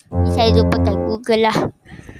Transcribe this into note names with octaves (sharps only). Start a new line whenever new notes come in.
F2
F2
F2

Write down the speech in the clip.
ni saya lupa kat Google lah.